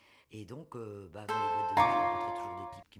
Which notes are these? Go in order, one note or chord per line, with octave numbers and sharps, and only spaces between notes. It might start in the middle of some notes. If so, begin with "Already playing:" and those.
A4 C5
F4 C#5 A#5 D6